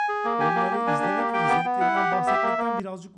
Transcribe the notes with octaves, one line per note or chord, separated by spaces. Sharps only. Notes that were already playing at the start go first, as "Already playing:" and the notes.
Already playing: G#5
G#4
A#3
G4 G#5
A#3
A#3
D4 G#5
G4
A#3
G4 G5
B3
B3
E4 F#5
G4
B3
G4 E5
A#3
A#3